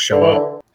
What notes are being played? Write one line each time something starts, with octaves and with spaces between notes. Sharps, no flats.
D3
E3
D3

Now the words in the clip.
show up.